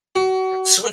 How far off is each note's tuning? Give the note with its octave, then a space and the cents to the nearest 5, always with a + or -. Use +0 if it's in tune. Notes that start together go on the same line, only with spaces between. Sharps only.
F#4 +30